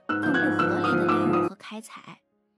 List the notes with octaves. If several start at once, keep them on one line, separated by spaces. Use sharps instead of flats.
G#2 E6 F#6
F3 G6
F#6 G#6
G#2
F3 E6 F#6
G#2
D#6 F6
F3
G#2 D6 E6
F3
D#6